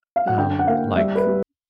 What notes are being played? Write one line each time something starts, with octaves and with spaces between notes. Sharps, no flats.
F5
F#5
D3 G5
F#5
A#3 F5
G3 E5
B4
G3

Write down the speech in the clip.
Mm. Um, like